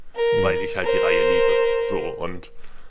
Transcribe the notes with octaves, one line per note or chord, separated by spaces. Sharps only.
A#4
A#4 C5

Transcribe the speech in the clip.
mhm. weil ich halt die Reihe liebe. So und